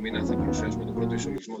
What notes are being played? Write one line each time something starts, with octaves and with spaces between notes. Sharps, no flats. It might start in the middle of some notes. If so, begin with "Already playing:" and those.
F2 F3 G#3 D#4
C#4
B3
D#2 D#3 A#3 C#4
B3
D#4
A#2 F#3 A#3
A#2 F#3 A#3
C#3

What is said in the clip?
μήνα θα παρουσιάσουμε τον πρώτο ισολογισμό